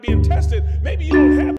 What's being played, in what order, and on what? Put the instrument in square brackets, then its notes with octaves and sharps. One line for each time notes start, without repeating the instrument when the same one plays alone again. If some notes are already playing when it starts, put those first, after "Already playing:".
[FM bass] D2 [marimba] G2
[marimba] D4 F#4 A6